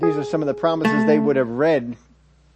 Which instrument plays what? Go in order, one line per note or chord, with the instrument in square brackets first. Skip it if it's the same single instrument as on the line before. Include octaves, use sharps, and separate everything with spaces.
[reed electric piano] G#4
[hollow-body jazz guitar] A3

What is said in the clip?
These are some of the promises they would have read